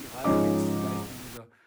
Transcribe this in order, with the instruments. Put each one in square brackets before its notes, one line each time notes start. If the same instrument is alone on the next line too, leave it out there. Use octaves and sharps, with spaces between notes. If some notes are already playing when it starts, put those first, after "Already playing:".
[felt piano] G#2 F3 C#4 D#4 D6